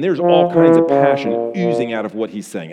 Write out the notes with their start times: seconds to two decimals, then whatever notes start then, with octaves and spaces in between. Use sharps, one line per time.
0.20 F3
0.55 E3
0.89 C#3
1.25 A#2
1.59 A#2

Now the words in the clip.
There's all kinds of passion oozing out of what he's saying.